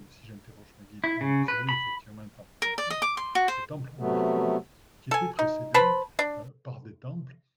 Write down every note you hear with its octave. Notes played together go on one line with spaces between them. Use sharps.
E4
C#3
B4
B5
A#4
D5
D#5
D6
C6
F#4
C5
C3 F#3 A3 B3
A4 G#5
D#4
B4 C5 A5 B5
D4